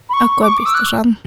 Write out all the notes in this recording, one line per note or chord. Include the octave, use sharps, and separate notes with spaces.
B5
C#6
D6
C#6
D6
E6
F#6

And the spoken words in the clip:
Akkor biztosan.